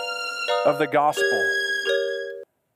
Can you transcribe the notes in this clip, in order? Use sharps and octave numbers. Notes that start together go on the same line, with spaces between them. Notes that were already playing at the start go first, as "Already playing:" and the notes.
Already playing: B4 D5 F5 A#5 F6
B4 D5 F5 A#5 D#6
G4 A#4 C#5 G#6
G4 A#4 C#5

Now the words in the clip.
of the gospel.